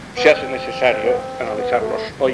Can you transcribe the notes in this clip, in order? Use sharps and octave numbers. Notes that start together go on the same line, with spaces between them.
B3
C4
C4
B3
C4
C4
B3
A3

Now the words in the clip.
se hace necesario analizarlos hoy